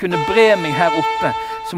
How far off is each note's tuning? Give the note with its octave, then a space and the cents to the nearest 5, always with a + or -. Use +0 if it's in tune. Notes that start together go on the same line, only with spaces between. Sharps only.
A4 +15